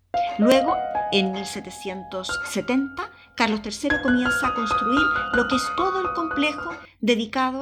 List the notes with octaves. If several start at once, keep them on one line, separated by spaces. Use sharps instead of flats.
F5
D#5
F5
F#5
G#5
F6
G#6
F#6
F6
D#6
D#6
F6
F#6
F#6
D#6
C#6
D#6
F#6
F6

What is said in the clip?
Luego, en 1770, Carlos III comienza a construir lo que es todo el complejo dedicado